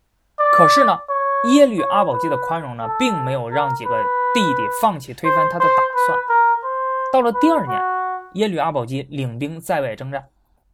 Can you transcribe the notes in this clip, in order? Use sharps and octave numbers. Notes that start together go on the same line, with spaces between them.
D5
C#5
C#5
B4
A4
A#4
B4
C5
C5
B4
A#4
C5
B4
F#4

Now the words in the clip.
可是呢，耶律阿保机的宽容呢，并没有让几个弟弟放弃推翻他的打算。到了第二年，耶律阿保机领兵在外征战，